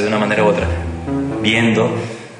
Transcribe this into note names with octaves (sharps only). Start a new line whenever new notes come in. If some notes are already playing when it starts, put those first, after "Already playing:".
Already playing: G5
C3
F3
E2
E2
C#3
A2
A2
F3